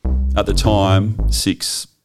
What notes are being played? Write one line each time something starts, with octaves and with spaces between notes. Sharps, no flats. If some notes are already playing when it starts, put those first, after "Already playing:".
C2
F#1
F#2
G#2
A1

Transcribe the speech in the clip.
at the time six